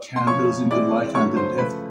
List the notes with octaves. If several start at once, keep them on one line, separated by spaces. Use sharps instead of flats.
C6
F#2 C#3 F3 C#5 C#6
E3 G#3 C4 E4 D5 D6
G2 D3 F#3 A3 C#5 C#6
C5 C6
C#3 F3 A3 B4 B5